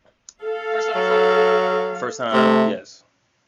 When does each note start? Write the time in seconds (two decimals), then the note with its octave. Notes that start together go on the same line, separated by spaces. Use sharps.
0.42 A4 F5
0.95 F#3
2.33 C3 A3